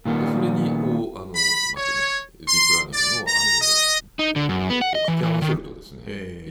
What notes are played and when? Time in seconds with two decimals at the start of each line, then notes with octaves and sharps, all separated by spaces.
0.05 A#2 D#3 G3 B3
1.36 B5
1.77 C#5
2.48 C6
2.93 D5
3.27 A#5
3.60 D#5
4.19 D#4
4.36 D3
4.49 F#2
4.70 B3
4.81 F#5
4.95 D#5
5.08 E3
5.23 E3
5.42 D#3